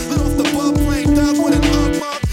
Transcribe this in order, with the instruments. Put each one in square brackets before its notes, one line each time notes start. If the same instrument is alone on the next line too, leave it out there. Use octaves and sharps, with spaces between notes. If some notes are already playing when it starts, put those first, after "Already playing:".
Already playing: [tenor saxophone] E3 [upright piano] B3
[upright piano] D4
D4
D4
D4
E4
[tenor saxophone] E3 [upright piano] D4